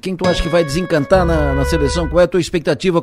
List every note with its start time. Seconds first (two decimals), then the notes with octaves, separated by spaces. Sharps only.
0.24 C#5
1.14 F1 C#2 B4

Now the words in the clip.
Quem tu acha que vai desencantar na, na seleção? Qual é a tua expectativa?